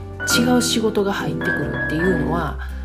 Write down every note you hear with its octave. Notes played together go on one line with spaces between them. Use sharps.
F#6
C3 E3 G3 B3 F6
C3 E3 G3 B3
G#6
G6
G#6
A6
B2 F#3 B3 D4 G#6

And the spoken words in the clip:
違う仕事が入ってくるっていうのは